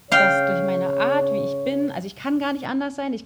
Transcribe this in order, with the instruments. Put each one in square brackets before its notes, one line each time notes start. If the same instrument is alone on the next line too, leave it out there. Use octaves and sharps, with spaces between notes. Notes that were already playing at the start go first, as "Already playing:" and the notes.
[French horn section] C#3 C#5 [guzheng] F5 G5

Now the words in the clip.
dass durch meine Art, wie ich bin, also ich kann gar nicht anders sein, ich